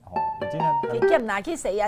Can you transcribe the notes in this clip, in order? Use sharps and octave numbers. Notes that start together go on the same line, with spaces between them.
A5
D5
A#5
A#4
G4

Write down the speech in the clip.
哦，已经很。你干哪去谁呀？